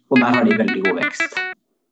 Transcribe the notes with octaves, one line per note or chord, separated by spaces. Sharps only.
G#4
F#4
E4
F#4
E4
D4
E4
F#4